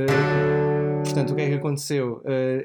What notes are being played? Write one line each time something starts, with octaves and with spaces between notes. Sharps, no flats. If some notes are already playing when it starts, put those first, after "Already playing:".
D3 F#3